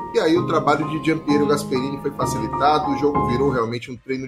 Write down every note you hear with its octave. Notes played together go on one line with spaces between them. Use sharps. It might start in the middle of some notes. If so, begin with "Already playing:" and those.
Already playing: G3 A#5 D6
C2 C3 D#3 G#3 C6 D#6
C6 D#6
G#2 D#3 G#3 G#5 C6
A#5 D6
D2 C3 F3 A#5 D6
A#5 D6
G#5 C6
D2 D3 G#3 G#5 C6